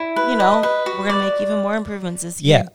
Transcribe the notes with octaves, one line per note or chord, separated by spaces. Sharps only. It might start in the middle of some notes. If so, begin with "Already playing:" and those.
Already playing: E4
B4
D#5
B4
F#4
D5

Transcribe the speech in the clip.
you know, we're gonna make even more improvements this Yeah, year.